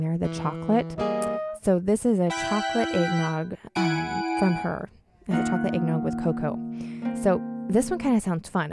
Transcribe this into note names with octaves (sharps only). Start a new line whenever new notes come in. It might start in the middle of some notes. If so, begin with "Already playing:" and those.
E3
G3 A#3 G#4 D#5
E4 G5 F#6 B6
E4 F#5 G#5 D7
D#3 A#3 D#4 F4 F#5
A#3 C4